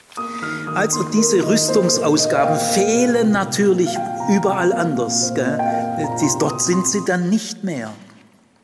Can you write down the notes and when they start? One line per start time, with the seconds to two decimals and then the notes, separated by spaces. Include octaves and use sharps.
0.17 A#3 D#6
0.42 D#3 F6
0.67 D#3 D#6
0.93 A#3 C6
1.17 A#3 A#4
1.43 D#3 D#5
1.68 A#3 C5
1.93 A#2 A#4
2.19 A#2 D#5
2.37 F5
2.44 A#3 G5
2.69 A#3
2.95 A#2
3.20 C3
3.45 C3
3.70 A#3
3.86 F5
3.95 F3 G5
4.20 C3 A#5
4.46 C3 G5
4.71 A#3 F5
4.96 A#2
5.21 A#2 C5
5.46 A#3 D#5
5.59 G5
5.66 F5
5.71 A#3
5.97 A#2
6.04 A#5
6.22 C3 C6
6.47 C3 D#6
6.72 C4 C6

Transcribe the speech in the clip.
Also diese Rüstungsausgaben fehlen natürlich überall anders. Dort sind sie dann nicht mehr.